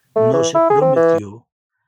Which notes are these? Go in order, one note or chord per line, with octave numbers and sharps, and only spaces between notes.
A3
E3
E4
G#4
C4
E3